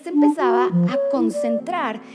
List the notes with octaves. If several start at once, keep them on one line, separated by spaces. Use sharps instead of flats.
D4
F#4
F3
C#5
E4
D5